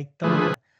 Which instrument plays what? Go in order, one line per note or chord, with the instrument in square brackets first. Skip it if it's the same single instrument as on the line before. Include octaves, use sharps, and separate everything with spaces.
[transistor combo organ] D3 F3 A3 G#4 B4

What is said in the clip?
historia.